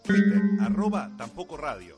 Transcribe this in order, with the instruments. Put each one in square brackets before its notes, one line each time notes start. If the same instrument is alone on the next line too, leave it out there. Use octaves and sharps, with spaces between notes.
[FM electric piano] G3 G#3